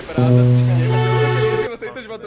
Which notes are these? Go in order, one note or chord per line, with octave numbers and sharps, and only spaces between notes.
B2
F#4 A4